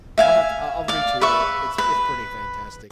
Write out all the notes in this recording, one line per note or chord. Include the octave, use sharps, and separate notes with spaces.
E5 F5 G#5
D5 F5
B4 E5 C#6
B4